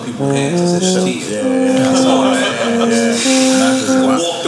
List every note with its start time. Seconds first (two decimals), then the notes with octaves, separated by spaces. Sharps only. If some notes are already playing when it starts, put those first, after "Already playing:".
0.20 C#3
0.50 F3
0.81 F#3
1.43 C4
2.65 A#3
3.25 C4
3.87 C4